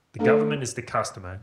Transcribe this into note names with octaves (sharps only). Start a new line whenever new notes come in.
A3 D4 A4